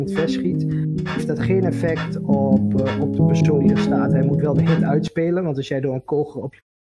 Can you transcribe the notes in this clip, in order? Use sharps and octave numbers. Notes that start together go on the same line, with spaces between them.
G3
C4
D#3
D#3
F#3
A#3
A#2
C#4
E3
G3
G#2
G#2
G#3
C#4
E3
E3
G#3
C#4
E3
E3
E3
G#3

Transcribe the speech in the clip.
het vest schiet, heeft dat geen effect op, uh, op de persoon die er staat. Hij moet wel de hit uitspelen, want als jij door een kogel op je